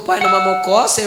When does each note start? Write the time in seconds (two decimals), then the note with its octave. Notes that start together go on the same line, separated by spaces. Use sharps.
0.21 F#5 E6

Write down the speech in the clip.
pai numa mocó, sem